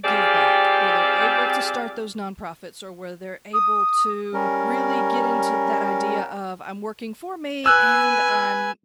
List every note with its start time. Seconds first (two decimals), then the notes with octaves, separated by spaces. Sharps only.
0.04 G3 C4 F4 G4 G#4 D5
3.54 D#6
4.34 G3 C#4 A#4
7.66 B4 G#5 E6 F#6